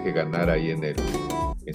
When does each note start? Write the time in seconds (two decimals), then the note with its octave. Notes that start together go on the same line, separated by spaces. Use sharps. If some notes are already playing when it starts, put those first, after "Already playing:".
Already playing: F#2 C#3 E3 G#3 C#4 F#4
0.33 F2 D3 G3 B3
0.98 D2 D3 F3 A3 G4
1.14 F#4
1.30 E4